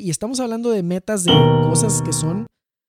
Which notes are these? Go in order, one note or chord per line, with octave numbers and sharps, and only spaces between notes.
D#2 B2 A#4 F#7 G7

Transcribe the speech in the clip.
Y estamos hablando de metas de cosas que son,